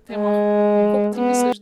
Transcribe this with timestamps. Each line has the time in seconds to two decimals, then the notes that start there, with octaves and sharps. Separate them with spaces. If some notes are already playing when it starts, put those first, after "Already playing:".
0.13 G#3
1.17 B3